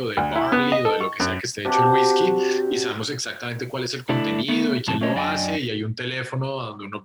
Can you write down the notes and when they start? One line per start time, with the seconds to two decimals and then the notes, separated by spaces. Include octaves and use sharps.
0.17 D2
0.36 E4
0.52 B3
0.72 D#5
0.85 A4
1.01 C#6
1.20 F#2
1.65 C3 D4 F#4
4.09 D3 A3 D4 E4
4.48 A3 B3
4.88 F#2 A2 C3 E3 A5
5.01 A3 C#4 D4 C#5 D#5
5.15 F#2 D4 D5 D#5 G5 G#5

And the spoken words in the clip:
o de barley o de lo que sea que esté hecho el whisky y sabemos exactamente cuál es el contenido y quién lo hace y hay un teléfono donde uno